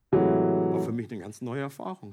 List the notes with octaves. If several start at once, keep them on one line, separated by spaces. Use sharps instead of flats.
A2 C3 E3 F#3 G#3